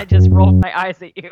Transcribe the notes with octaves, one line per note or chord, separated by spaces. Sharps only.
F#2
F#2